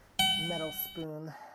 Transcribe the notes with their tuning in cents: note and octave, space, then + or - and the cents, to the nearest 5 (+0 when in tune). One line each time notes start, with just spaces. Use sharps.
F#5 +45